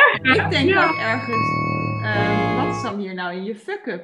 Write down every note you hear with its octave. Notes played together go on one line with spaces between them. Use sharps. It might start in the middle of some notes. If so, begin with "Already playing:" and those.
G2 D#3 E3
A2 C#6 C#7
D#1 C#6
A#1 F4 G#4